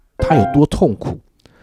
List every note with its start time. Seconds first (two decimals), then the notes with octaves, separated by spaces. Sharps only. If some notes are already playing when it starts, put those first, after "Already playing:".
0.19 C5
0.30 G5
0.34 F5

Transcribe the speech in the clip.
他有多痛苦。